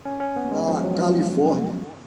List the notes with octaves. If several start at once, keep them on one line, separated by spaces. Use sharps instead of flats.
C#4
C#4
B3
G#3
F3
F#3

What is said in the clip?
na Califórnia.